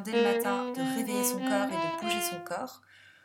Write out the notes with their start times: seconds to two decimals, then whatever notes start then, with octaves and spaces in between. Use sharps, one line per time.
0.13 A#3
0.46 B3
0.77 C4
1.08 B3
1.41 C4
1.72 E4
2.04 F4